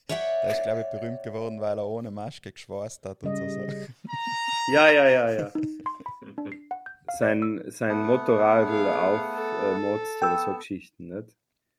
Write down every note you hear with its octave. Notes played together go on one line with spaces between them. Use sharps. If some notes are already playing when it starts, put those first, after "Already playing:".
C#5 D5 E5 F#5 G5
C#3 G3 D#5
A#5
D#4
C6
B5
D4
C7
F#5
G6
F5
D5
E6
A3 B3 F#5
G#4 F5
A4
B3 G5 E6